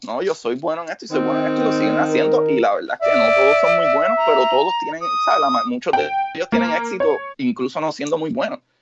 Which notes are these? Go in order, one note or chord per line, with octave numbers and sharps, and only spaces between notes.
D#3 C4
A#4
D5 E5
A#5
D#6
G5
A#3
C#5